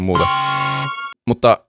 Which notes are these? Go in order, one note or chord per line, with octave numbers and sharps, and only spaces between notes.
C#3 G5 C6 C#6 F6